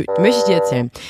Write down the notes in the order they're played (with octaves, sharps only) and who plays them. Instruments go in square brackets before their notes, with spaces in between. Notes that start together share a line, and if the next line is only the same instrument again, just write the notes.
[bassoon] G2